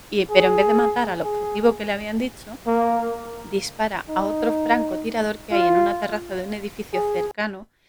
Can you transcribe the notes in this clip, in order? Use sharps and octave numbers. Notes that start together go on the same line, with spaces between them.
G#4
G#4
A#3
D#4
F4
G#4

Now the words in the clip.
pero en vez de matar al objetivo que le habían dicho, dispara a otro francotirador que hay en una terraza de un edificio cercano